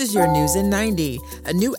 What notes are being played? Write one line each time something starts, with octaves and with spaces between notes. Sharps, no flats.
D2 C5 A5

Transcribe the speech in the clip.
is your news in 90. A new